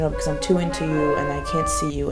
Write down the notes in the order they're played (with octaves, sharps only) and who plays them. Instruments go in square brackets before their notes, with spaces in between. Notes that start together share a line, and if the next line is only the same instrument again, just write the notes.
[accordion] B4 C#5
C#4
[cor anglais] G#3
[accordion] F#2 F4 C#5 [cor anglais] C5
[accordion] D#3 [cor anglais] D5